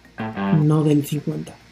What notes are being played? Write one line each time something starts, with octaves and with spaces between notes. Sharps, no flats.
A2
G2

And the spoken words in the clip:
no del 50.